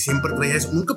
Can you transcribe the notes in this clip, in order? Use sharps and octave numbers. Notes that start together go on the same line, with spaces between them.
F2 F6
C3 F3 A#3 D4
F2